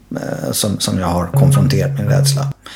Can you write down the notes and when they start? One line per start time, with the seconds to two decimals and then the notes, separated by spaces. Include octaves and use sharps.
1.34 C#3
1.55 D#6
2.07 C#3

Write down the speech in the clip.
eh, som, som jag har konfronterat min rädsla.